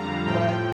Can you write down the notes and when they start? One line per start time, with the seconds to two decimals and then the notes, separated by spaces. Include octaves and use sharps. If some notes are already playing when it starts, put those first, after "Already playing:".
Already playing: F2 D3 G3 F5 A#5
0.26 A2 F3 G5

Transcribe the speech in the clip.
but